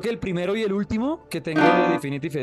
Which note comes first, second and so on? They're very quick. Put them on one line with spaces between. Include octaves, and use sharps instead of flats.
D#4 F#3 D4 F4 B3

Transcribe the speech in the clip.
que el primero y el último que tengo de Definitive